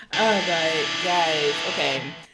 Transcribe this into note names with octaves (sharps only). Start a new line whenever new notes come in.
E3 D4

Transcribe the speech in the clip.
Oh god, guys. Okay,